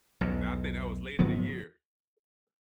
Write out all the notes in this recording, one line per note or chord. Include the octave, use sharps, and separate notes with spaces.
B1 E2
G#2 F3 F#3 B3